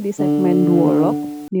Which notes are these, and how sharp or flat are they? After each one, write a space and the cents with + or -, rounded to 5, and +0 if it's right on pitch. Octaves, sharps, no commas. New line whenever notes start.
D3 +10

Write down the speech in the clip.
di segmen duolog, di